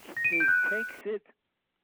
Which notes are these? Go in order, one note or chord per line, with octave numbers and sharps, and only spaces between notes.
A#6
D#7
D7
G6
F#6